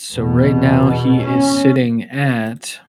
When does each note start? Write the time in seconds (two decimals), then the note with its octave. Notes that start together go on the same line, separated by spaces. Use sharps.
0.14 E2 B2
1.18 C#4